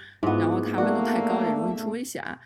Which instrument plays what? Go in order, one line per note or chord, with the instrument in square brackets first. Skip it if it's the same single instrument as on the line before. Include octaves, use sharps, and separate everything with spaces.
[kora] G#2 B3 [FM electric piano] E4 F4
[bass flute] A3 [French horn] A#3 [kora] F#4 [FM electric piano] D5